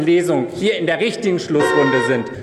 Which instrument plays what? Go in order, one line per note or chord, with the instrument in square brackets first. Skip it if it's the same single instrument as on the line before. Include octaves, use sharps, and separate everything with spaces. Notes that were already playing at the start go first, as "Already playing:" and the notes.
[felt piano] F#4 A4 C5 [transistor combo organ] A#4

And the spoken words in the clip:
Lesung hier in der richtigen Schlussrunde sind,